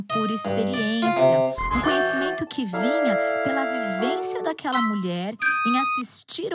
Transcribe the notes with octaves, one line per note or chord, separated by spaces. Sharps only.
D#5
G2
D5
F4
C3
E1 C6
B1 D3 G#3 C6
E3 C#4 F#4 E5 G5 D6 A6
F#4
A5
E4 A4 D5 F5 A#5
F#4 A4 D6
C6 E6 B6
D#6 G6 G#6 D7